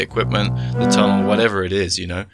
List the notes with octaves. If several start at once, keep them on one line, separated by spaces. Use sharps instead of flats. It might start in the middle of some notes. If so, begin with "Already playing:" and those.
B1
G3 B3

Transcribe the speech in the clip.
equipment, the tunnel, whatever it is, you know?